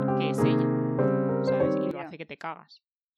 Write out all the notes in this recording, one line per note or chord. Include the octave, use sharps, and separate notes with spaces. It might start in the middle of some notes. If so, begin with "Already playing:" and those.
Already playing: C#3 G#3 C4
G4
C3 D#3 A#3 G#4
C#3 G3 C4
A#4
C5
D#3 G3 C4 C#5